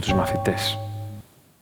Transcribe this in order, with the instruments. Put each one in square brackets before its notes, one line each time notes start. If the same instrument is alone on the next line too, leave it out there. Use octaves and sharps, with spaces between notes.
[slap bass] G2 B2 A#3 [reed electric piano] C#5 G5
[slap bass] G#2